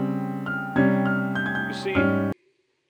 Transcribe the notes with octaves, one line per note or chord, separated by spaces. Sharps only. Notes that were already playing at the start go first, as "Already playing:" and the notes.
Already playing: C#3 G3 C4
F6
C3 G3 C#4 G#6
F6
G6
G#6
G6
G#2 G3 C#4 F6